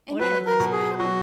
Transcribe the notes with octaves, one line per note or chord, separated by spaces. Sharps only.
F#3 B4
A#4
B2
G#4
F#3 F#4